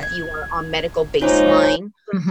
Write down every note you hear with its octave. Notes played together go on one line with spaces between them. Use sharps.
G#6
G#3 A#3 D#4 F4 C5 C#5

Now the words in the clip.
if you are on medical baseline mm-hmm.